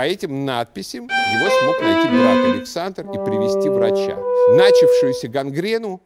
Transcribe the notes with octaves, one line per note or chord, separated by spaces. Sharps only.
G5
C5
E4
B3 C5
G3
B4